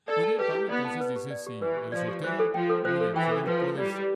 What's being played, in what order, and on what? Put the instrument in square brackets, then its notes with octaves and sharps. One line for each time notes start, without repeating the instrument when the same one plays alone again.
[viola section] A4 [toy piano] D5
[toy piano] A5
[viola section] G4 [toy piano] B4
[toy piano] E4
[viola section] B3 [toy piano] D5
[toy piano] A5
B4
G4
D5
G4
[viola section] E3 [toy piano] B4
[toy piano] G4
[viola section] F3 [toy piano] D5
[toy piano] G4
[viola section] E3 [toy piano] C5
[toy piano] A4
[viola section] F3 [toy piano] G5
[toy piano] A4
[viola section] F3 [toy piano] C5
[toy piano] A4
[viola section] E3 [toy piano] G5
[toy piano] A4
[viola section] F3 [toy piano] B4
[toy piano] E4
[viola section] G3 [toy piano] D5
[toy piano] E4